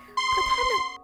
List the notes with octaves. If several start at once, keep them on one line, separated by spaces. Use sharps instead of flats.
C6